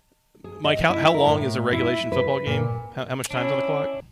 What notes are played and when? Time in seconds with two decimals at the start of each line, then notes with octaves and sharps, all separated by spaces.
0.44 G#4
0.64 D#5
0.90 E4
1.14 A#4
1.26 A2
1.72 E4
2.12 B4
2.46 A#2
3.31 C#4 D4 E4